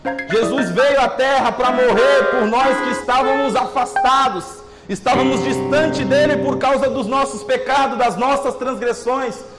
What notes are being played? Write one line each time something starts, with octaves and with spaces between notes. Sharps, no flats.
C#4 C5 F5 A#5 G#6
G#6 C7
E5 F#6 A6 C7
E4 G#4 D5 E5 D#6
B3 D#5 A#5 F6 G6 A6
A5 D6 E6 G6
G#3 A#3 D4 E4 E5
G4 G#4 D#5 F5 G5 C6
C4 D4 E4 G#4 B4 C5
A4
G5
G2 C3 E3 F#3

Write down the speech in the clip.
Jesus veio à terra para morrer por nós que estávamos afastados, estávamos distante dele por causa dos nossos pecados, das nossas transgressões.